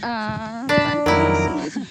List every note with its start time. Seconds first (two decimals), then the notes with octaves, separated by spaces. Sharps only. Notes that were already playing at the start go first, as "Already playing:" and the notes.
0.69 D4 A5 B5
1.06 F2 D#3 F#3 E4 A#4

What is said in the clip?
Ah, tá. Então é, é. isso mesmo.